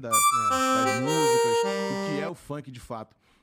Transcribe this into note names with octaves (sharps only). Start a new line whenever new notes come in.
D6
E6
C4
G4
A#4
G3